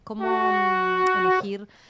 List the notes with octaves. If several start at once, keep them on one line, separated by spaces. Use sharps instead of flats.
F#4